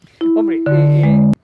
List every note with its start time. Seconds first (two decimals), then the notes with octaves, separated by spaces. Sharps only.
0.21 E4
0.66 D3
1.03 G#3